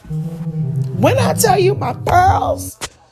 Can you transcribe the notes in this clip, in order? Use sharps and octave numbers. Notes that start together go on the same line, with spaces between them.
D#3
E3
E3
D#3
C3
C3
C3
A2
G#2
F#3
E3
C#3
C3
G#2
E2
F#2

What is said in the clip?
when I tell you my pearls,